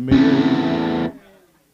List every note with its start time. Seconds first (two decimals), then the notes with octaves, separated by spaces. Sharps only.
0.11 E2 A3 C4 C#4